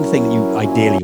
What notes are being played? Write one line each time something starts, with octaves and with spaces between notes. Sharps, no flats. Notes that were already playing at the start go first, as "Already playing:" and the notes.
Already playing: F#3 C#4 E4 A#4
A#2 F#3 C#4 E4